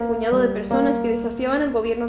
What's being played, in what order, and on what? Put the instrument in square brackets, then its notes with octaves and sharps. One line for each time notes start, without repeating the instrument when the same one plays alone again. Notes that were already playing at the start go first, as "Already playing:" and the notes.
Already playing: [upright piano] A#3
G3
A#3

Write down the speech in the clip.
puñado de personas que desafiaban al gobierno